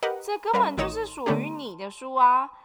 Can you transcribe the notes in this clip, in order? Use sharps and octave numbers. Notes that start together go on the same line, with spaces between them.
G4 A#4 B4 D#5 F#5
G3 C#4 A#4 E5 F5
A1 D#3 D#4 C#5 D#6 E7
D3 A3 B3 C#4 D4 G4